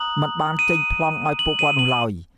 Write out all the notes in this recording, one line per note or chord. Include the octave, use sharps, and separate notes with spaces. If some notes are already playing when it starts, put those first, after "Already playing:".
Already playing: A#5 D#6 F#6 F#7
D#7
F#7
D#7
F#7